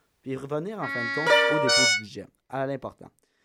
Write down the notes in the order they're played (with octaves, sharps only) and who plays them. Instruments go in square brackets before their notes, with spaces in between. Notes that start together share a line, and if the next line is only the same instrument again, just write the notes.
[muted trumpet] C#4
[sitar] A#4 D5
[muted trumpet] F#5